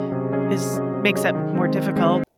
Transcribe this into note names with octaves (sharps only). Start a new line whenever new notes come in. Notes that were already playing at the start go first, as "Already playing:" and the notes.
Already playing: C3 F#3 C#4 G#4 D#5
C3
F#3 C#4 G#4 D#5
C3
F#3 C#4 G#4 D#5
C3
F#3 C#4 G#4 D#5
D#3
G#3 C4
D#3
G#3 C4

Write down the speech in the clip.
is makes it more difficult.